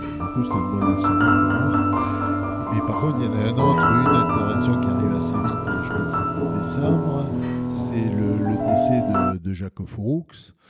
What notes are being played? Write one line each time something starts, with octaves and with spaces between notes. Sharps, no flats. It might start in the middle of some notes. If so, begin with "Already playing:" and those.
Already playing: D4 E6
D6
B3
C6
G2 D6
E6
F6
B3 E6
F6
B3 E6
C6
D6
D4 E6
D6
D4 C6
D6
C6
B3
E2 B5
F6
E6
E2 E6
D6
B2
E2
D6
B2 E6
F6
E2 F6
E6
E2
E2
B2
B2
D4
G5
E5
B2 F5
B2 E6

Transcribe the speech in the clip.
du coup c'est un bon lancement pour moi. Mais par contre, il y en a un autre, une intervention qui arrive assez vite, je pense que c'était décembre, c'est le, décès de, Jacques Fouroux.